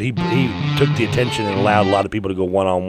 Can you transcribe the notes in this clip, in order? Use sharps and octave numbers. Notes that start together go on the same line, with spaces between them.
F3
F2
D3
G#2
C#3
A4
B2
G2
G4